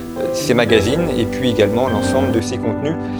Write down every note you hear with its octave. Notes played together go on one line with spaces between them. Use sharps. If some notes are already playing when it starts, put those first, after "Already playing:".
C5 G5
D3
F2 G4 B4 G#5 E6 G#6
B4
F#2 A#3 C4 G5 G6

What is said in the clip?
euh, ces magazines et puis également l'ensemble de ces contenus